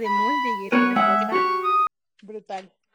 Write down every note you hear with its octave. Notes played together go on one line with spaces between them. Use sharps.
B5
B3 A#4 B4 C#5
G#3 C#5 E5 F#5
F#4 G4 C#6
D#6